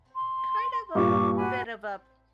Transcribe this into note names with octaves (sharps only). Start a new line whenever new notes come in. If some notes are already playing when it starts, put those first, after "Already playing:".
C6
G2 A#2 F4 C#6 D6
F#4 G#5 B5